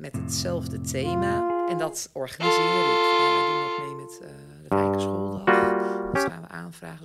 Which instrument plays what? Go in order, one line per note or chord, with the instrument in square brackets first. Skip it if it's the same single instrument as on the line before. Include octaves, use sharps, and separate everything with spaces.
[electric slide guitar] F2 A2 C3
[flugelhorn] F4
[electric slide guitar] G#4
[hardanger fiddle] F4 A4
[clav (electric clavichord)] G2
G3 A#3 F4 F#4
C#4 G4